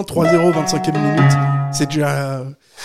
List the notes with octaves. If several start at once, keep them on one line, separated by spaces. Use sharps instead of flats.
E5
F#3
G#3
C#3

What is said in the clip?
3-0, 25e minute. C'est déjà.